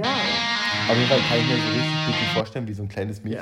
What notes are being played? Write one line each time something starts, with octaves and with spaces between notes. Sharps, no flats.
G#3
G#3
A#3
G#3
G#2
A#2
F3
G#3
C#3
D#3
F3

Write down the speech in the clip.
Ja, Auf jeden Fall kann ich mir so richtig bildlich vorstellen, wie so ein kleines Mädchen